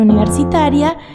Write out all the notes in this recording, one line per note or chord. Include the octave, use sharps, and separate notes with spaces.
F2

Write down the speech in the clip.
Universitaria,